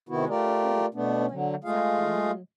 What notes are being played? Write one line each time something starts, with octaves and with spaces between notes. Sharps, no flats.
C3 D#3 B3 E4 F#4
A3 F4 G4 A#4 D5
B2 A3 B3 D4
D3 F#3
G#3 A3 F4 G#4 F5